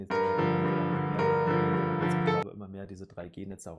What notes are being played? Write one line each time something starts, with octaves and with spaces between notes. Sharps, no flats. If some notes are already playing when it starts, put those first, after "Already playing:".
G2 A#4
D3 F3
G2
D3 F3
G2 A#4
D3 F3
G2
D3 F3
A4